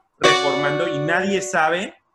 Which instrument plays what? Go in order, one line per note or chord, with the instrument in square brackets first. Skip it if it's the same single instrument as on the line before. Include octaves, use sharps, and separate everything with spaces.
[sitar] F#4 D5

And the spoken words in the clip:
reformando y nadie sabe